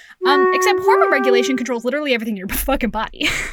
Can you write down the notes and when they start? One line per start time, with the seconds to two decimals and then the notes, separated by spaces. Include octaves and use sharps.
0.22 F#4
0.84 G4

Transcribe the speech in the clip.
Um, except hormone regulation controls literally everything in your fucking body.